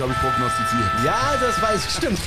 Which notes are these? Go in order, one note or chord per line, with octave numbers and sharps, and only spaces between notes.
E5 G5 A5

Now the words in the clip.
habe ich prognostiziert. Ja, das weiß ich, stimmt.